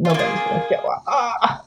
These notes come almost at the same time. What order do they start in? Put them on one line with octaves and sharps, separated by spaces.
F4 C#4 A#3 G#4